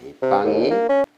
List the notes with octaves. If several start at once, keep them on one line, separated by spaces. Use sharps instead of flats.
C3
D#2
A#3
C#4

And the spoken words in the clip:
이 빵이